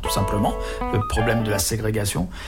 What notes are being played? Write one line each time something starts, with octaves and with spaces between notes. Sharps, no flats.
A4 B4 C#5 E5 B5
B3
D#6
D5 F5 G5 G#5
C#3 A3 D4 G4 A4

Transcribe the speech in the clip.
tout simplement, le problème de la ségrégation,